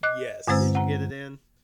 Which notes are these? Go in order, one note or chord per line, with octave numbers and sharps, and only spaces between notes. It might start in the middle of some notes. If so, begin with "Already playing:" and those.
D#5 D6 F#6
G2 D3 G#3 C4 C5 E6
F#5 A#5